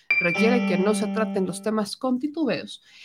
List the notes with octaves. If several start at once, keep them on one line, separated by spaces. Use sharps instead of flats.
D7
G3 A4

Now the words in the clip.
requiere que no se traten los temas con titubeos.